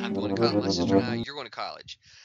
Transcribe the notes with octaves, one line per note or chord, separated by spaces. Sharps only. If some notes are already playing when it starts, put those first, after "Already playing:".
Already playing: G3 A#3
G2 G3
G#2
G2
A#2 F3
G#2
G2 F3
F2
G2 A#2
A#2